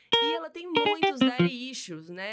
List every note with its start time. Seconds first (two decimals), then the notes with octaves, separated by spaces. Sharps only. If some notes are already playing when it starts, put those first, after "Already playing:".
0.13 A#4
0.77 A#4
0.86 G#4
1.03 G4
1.21 C4
1.39 F3